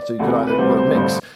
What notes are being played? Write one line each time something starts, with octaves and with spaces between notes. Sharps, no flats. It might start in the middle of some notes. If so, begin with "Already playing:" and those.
Already playing: D5
D2 C3 E3 A3
B4
D2 C3 E3 G3 C5
C5
A1 G2 D3 C5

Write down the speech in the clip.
So you can either you've got a mix.